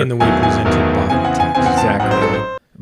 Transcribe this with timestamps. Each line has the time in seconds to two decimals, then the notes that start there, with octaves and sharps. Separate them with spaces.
0.20 E1 E2 D#3 F#3 A3 G#5
0.43 G#5
0.65 E1 E2 D#3 F#3 A3
1.10 E2 C#3 E3 C4 G#5
1.25 F#5
1.40 G#5
1.55 E2 C#3 E3 C4 G#5
1.66 F#5
1.78 A5
2.00 A1 G#2 F#3 C4 F#5
2.11 C5
2.22 A4
2.33 C5